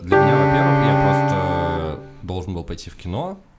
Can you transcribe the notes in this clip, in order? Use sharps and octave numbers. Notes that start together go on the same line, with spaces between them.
C#3 D4 G4